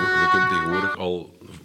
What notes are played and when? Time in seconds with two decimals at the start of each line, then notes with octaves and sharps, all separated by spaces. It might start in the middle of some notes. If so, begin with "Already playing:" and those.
Already playing: F#4
0.71 D4